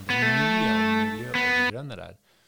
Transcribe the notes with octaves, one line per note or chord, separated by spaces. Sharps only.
B3
A3
B3